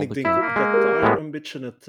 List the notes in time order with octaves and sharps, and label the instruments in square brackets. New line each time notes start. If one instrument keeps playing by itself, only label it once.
[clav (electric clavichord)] E4 [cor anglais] E5
[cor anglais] A#3 [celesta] B6
[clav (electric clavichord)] G#3
[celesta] G4 A#4
[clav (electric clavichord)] A2 G#3 B3